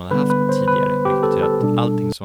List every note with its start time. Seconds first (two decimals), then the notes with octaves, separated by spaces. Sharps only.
0.11 D3 G3 B3 B4
0.30 B4
0.49 C5
0.67 B4
1.05 G4
1.23 A4
1.43 A4
1.60 B2 G3 D4